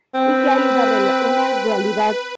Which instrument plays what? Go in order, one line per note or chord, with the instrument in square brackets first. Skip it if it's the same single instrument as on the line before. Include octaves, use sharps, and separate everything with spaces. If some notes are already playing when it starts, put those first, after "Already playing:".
[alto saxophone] C4 [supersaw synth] B4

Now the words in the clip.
y que hay una, una realidad,